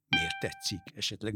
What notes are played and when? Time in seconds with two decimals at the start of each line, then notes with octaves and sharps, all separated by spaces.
0.13 G5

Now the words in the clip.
miért tetszik, esetleg